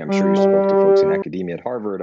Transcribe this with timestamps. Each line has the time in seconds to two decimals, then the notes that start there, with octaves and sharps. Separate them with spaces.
0.09 G3
0.37 G4 D5